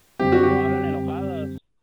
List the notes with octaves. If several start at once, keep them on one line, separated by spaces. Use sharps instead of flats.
F#2 D3 G3 C4 G4
F#4
G4